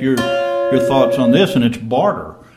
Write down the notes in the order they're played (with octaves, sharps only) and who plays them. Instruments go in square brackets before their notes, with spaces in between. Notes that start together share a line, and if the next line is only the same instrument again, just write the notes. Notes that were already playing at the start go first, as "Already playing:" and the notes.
[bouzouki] F4 [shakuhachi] C#5